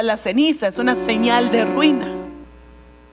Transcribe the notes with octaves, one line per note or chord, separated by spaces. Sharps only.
F#3 D4 F4 F#4